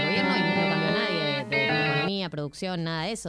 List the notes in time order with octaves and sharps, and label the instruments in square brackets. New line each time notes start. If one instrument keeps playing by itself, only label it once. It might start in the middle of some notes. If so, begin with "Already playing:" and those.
Already playing: [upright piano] G3 [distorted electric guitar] D4
[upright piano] G3
F#3
G3
G#3
[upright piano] A3 [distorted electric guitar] D#4
[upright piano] D#3 [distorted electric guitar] B3
[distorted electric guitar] C#4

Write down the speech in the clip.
gobierno y no cambió nadie de, de economía, producción, nada de eso.